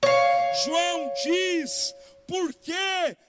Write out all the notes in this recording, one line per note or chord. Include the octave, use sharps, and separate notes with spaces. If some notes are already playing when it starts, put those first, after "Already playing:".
C#5 F5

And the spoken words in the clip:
João diz: porque